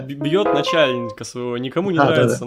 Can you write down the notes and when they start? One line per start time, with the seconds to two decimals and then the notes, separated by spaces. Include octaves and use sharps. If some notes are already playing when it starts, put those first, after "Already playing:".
0.21 D#4
0.45 E4 G#4 B4 C5 F5 D#6
0.66 C5 C6